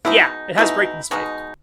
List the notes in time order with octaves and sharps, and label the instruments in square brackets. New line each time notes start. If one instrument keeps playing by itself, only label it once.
[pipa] B2 G#3 D#4 [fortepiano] E4
[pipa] B2 G#3 D#4 [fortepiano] E4
[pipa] B2 G#3 D#4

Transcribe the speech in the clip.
Yeah, it has breaking swipe.